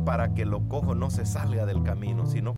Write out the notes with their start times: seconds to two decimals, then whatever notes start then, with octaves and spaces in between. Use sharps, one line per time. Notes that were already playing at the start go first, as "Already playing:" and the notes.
Already playing: E2 E3
0.20 G#2
0.51 A1
0.82 A1 F2 F3
1.13 G#2
1.43 G#2
1.75 E2 A#2 E3
2.07 A#2
2.22 D3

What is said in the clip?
Para que lo cojo no se salga del camino, sino